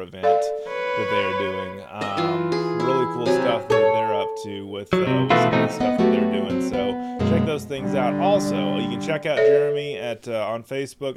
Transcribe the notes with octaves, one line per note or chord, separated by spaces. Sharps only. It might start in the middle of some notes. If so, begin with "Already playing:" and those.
A4 D5 F5
B4 C#5
D#5 E5
E3 F4
G#4
E4
C3 F#3 G#5 B5
A4 C#5
F#3
C3
B2 D#3 E3 A3 E4 F4
B2 E3 A3 C4 D#4
B3 D#5 F#5
F#3 A3 B3 F#4 G4
F#3 C4
B3
F#2 B2 G#3 A#3
D3 G3
A4 C#5 D5 E5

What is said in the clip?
event that they are doing. Um, really cool stuff that they're up to with uh, with some of the stuff that they're doing. So check those things out. Also, you can check out Jeremy at uh, on Facebook.